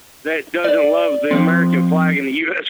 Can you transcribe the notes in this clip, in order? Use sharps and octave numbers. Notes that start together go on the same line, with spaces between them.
D5
F3 C4